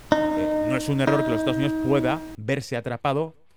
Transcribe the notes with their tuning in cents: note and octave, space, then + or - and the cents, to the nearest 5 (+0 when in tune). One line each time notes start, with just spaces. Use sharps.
D#4 -25
D#4 +30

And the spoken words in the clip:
eh, no es un error que los Estados Unidos pueda verse atrapado,